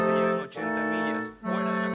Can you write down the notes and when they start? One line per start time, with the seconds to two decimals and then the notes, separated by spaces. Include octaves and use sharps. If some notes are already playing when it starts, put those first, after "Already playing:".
Already playing: C3 F3 A3 D#4 A4
0.56 A#2 A3 D#4 F#4 A4
1.43 C3 F#3 A3